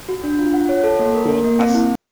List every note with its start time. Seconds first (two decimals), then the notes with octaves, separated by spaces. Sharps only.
0.09 F#4
0.24 D4
0.39 F4
0.54 F#5
0.69 C#5
0.84 A4
0.99 A#3
1.14 A#4
1.28 A#3
1.44 A#3
1.59 C4
1.74 E4